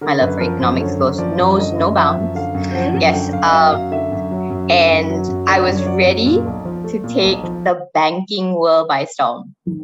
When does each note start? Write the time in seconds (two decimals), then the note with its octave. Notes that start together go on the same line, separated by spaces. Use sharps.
0.01 D3 A#4
0.21 F#2 B4
0.40 F3 A#4
0.59 F#2 C5
0.79 D3 C#5
0.99 F#2
1.18 F3 D5
1.39 F#2
1.58 D3 D#5
1.77 F#2
1.97 F3 E5
2.17 F#2
2.35 D3 F5
2.55 F#2
2.74 F3 F#5
2.94 F#2
3.13 D3 G5
3.33 F#2 F5
3.46 D#5
3.53 F#3 E5
3.72 F#2 F5
3.91 D3 E5
4.12 F#2
4.31 F#3
4.50 F#2
4.69 D3
4.90 F#2
5.09 F#3
5.28 F#2
5.48 D3 D5
5.67 F#2
5.76 C#5
5.87 F#3 D5
6.06 F#2
6.26 A#2
6.46 B1
6.65 F3
6.84 A3
7.04 A#2
7.24 B1
7.43 F3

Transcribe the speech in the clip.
My love for economics goes knows no bounds. Mhm. Yes. Um, and I was ready to take the banking world by storm.